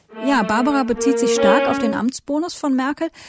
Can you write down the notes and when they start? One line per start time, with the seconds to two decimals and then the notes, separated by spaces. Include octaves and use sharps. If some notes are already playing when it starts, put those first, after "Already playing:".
0.12 A3
0.95 A#3
1.36 C#4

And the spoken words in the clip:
Ja, Barbara bezieht sich stark auf den Amtsbonus von Merkel.